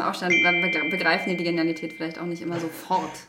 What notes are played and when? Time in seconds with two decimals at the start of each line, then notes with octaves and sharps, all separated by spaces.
0.30 C7 D7 G7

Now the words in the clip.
Aufstand, begreifen die die Genialität vielleicht auch nicht immer sofort.